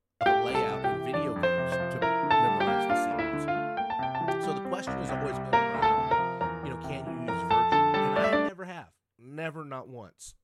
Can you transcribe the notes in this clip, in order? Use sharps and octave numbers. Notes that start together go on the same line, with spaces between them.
F5
A3 G4 G5
C2
A4 A5
C3
G4 G5
E3
F2 D4 D5
F2
C5
C3
C5
F3
E4 A#4 A#5
D3
A4 A5
G3
G4 G5
A#3
D4 F4 F5
D2
E4 E5
D3
F4 F5
A3
A#3 G5
A5
C3 G5
A5
E3
G4 G5
G3
C4
C2
C3
G3
A#3 A#4 A#5
D2
A4 A5
C3
A#4 A#5
F3
E2 A#4 A#5
E2
C3
E3
F2 A#4 A#5
F2 A4 A5
D3 A4 A5
G3 A4 A5
A3 D5
E5
D4 D5